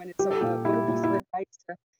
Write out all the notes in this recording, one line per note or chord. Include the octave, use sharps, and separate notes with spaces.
G3 G4
A4
A#2 G4
G3 E4
A#2
E4